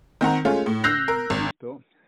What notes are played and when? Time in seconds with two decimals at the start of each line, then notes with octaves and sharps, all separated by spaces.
0.21 D#3 C4 F#5 A#5
0.45 G#3 A3 C#4 F4
0.66 A2
0.84 E6 F#6 G6 A#6 C7 F7
1.08 A#4
1.30 G#1